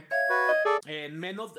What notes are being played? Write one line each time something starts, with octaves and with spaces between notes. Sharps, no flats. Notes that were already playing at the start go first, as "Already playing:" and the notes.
C#5 E5 F5 G#6
F#4 B4
D#5
G#4 A4 D5